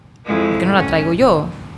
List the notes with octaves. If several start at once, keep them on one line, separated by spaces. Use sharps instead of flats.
F2 G#3 E4
C#4